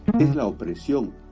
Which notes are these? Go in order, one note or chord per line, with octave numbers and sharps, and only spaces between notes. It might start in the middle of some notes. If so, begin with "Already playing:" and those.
G#3
A#3
C#3